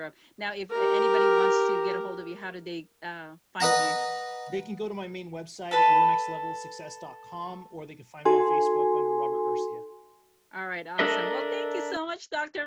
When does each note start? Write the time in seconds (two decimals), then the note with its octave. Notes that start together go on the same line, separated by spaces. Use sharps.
0.71 G4 A#4
3.60 B4 D#5 F#5 A#5
5.71 A4 B4 A5
8.25 D#4 F#4 A4 G#5 C6
10.99 D4 A4 A#4 D#5 E5